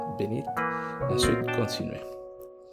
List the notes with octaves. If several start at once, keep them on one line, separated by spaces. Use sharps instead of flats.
E3 A#3 B4
C3
A#2 A#3 C4 F4 A#4
D4 G5 A5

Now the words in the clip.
bénite et ensuite continuer.